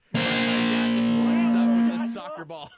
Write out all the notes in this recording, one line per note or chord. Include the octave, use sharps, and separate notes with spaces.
A#3 C5